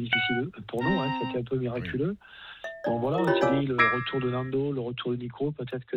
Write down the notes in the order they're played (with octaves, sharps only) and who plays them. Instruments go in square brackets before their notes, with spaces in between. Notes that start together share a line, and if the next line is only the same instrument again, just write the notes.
[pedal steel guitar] F#5
[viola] C4 [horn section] A#5
[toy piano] E5
D4 D5
E4 A#4
C#4 F4 G4 C#5 D#5 B5
C#5 D5 F5 G#5 D6 E6
[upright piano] D6 E6 G#6 A#6 C7 D7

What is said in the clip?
difficiles pour nous. Hein, C'était un peu miraculeux. Donc voilà, on s'est dit le retour de Nando, le retour de Nico, peut-être que